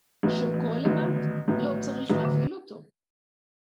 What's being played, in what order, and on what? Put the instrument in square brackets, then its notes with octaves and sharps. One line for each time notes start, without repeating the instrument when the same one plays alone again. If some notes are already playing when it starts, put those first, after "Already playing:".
[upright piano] A1 A2 F#3 B3 [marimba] E3
[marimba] E3
[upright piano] A1 A2 F#3 B3 [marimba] D#3
[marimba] D3
D#3
[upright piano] A1 A2 F#3 B3
[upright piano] A1 A2 F#3 B3 [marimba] D#3
[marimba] D3